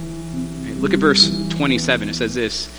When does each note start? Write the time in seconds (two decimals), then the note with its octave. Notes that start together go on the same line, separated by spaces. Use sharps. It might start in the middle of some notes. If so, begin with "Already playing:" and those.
Already playing: E3
0.33 C3
0.77 G3
1.22 E3
1.67 B3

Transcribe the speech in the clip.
Right, look at verse 27. It says this